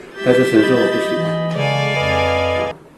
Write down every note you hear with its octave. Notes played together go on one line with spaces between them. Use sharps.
G4 E5 G6 A6
D#5 B5
E3
C#3 G#3 A4 D5 F5 G#5
F2 B4 D#5